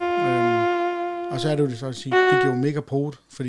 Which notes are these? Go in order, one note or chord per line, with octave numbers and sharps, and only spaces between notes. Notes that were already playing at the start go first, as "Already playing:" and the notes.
Already playing: F4
F#4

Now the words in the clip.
Øhm, og så er det jo det så at sige, det giver jo mega pot, fordi